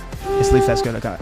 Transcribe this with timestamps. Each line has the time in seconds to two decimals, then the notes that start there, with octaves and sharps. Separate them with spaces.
0.24 G4